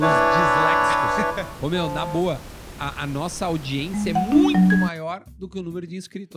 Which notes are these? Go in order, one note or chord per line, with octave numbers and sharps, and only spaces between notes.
E3 D4 E4 B4 C#5
F3
G#3
F#5
D4
F#3
G#6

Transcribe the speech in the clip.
Os disléxicos. Ô, meu, na boa, a, a nossa audiência é muito maior do que o número de inscritos.